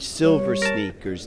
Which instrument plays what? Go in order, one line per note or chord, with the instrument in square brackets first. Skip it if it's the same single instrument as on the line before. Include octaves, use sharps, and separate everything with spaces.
[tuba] G3 [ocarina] C#5
[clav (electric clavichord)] A#4 A5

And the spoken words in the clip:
Silver Sneakers,